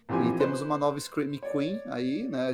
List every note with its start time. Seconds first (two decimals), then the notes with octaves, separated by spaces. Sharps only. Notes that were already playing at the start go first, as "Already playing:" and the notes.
0.09 A#1 E3 F3 C4 G4 G#5
0.40 B4 C5
1.43 C#5 D5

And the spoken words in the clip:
E temos uma nova Scream Queen aí, né?